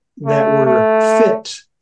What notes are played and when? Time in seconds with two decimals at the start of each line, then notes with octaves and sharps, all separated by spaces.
0.26 A3
0.66 A3